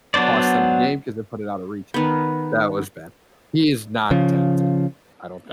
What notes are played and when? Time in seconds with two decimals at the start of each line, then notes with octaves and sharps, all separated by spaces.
0.14 F#3 B3 D4 C5 D5
1.94 D#3 B3
4.11 C#3 F3